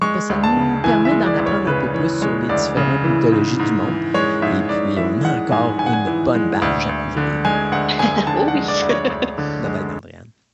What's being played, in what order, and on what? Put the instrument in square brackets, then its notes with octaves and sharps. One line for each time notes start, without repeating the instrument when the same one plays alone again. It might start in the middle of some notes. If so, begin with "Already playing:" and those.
[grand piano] G#3 C#6
D2
A5
C#3
E3 G#5
E5
G#3
D5
D2
C#5
C#3 B4
E3 C#5
G#3 C#5
D2 D5
C#3
E3
G#2
G#2
E3
G#3 C#5
G#2 E5
G#2 D5
E3 E5
G#3 F#5
G#2 G#5
G#2 G#5
F#5
G#5
E3
G#3
D2
D2
D3
G#3 G#5
D2 F#5
D2 G#5
D3 A5
F#5
G#3
D5
D2
C#5
D2
D3
G#3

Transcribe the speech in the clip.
ça nous permet d'en apprendre un peu plus sur les différentes mythologies du monde. Et puis, on a encore une bonne barge à couvrir. oh oui. bye bye, Andréane.